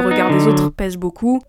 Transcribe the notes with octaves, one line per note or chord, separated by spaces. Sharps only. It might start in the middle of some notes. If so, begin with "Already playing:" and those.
Already playing: B3
D#4
D3
F#3